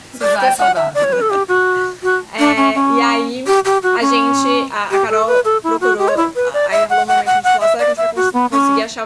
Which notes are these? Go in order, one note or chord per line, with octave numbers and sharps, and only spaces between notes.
D5
G5
F#5
E5
D5
C#5
B4
A4
G4
F#4
F#4
D4
C#4
C#4
G4
G4
F#4
C#4
G4
A4
B4
A4
E4
F#4
G4
C#5
E4
B4
D5
E5
F#5
F#5
F#5
F#5
E5
D5
E5
F#4
B3
C#4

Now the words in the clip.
Isso já é saudável. É, e aí a gente, a, a Carol procurou, a- aí rolou um momento que a gente falou, será que a gente vai cons- conseguir achar